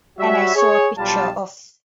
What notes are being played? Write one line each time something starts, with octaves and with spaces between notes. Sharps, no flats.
G3 F#4 C#5 E5
G#4 C#5
B1 G3 F4 A5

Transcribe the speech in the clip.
and I saw a picture of